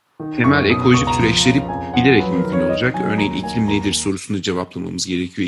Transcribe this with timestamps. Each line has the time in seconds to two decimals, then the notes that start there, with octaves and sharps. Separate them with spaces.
0.20 D#3
0.44 F#2 C#6
0.70 B2 D#6
0.82 D#6
0.94 C#2 C#6
1.07 A#5
1.19 F3
1.44 C#3
1.69 F2 G#5
1.94 F3 F#5
2.19 F#3 B4
2.36 A#4
2.44 D#3
2.53 C#5
2.69 D#3 D#5
2.94 F#3 G#5
3.18 D#2 A#5
3.43 D#2 G#5
3.68 D#2 A#5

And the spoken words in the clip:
temel ekolojik süreçleri bilerek mümkün olacak. Örneğin iklim nedir sorusunu cevaplamamız gerekiyor.